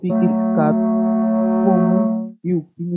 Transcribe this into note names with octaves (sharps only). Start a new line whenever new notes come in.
F#3 A3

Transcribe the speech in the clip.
fiquei chocado como eu tinha